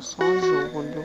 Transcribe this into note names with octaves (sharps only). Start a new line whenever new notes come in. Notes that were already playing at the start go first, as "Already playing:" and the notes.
F#4
F#4